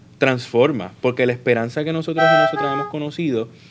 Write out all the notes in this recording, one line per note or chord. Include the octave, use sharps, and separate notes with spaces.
E5 G5
G#4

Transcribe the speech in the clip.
transforma, porque la esperanza que nosotros y nosotras hemos conocido